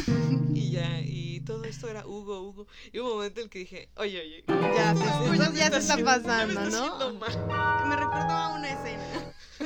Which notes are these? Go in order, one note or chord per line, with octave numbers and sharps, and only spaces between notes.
C3 D#3 A#3
B1 E3 F3 F4 G4
B4 D5 F5 G#5 A#5 B5
E3
D2 F#5 A5
E3 G3
G#3
D#4
A#3
F4
F3
E4
F1 E2 G#2
A#5 D6 E6 F#6 C7 D7
E3 G5 G#5 D#6
E1 C#5 E7